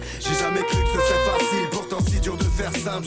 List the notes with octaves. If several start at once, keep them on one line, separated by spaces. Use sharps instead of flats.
G4
A#4
C5
A#4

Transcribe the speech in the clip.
J'ai jamais cru que ce serait facile, pourtant si dur de faire simple.